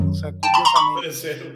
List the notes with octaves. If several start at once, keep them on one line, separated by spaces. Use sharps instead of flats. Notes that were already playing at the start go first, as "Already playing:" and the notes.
Already playing: F#2 D#3 F#3
G5 A5
A5 B5
A#5 C6
B5 C#6